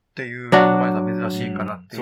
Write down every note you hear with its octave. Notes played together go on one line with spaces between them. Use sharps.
F#3 D4 F#4